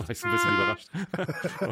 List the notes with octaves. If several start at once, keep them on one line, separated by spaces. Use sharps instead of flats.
F4